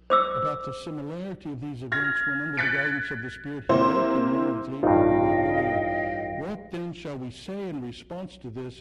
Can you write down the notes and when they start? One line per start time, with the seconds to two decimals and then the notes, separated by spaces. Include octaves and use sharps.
0.10 C5 D6 E6
1.92 F6 G#6 A#6
2.57 F#6 G#6 A6 B6 C#7 D7
3.69 C3 A#3 C4 E4 C5
4.83 A1 G2 D#4 F4 D#5 F5 G5